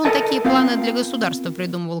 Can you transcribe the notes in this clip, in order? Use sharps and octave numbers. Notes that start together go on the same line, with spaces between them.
A4 A#4 D#5 A5
B3 C4 F4 A#4 F5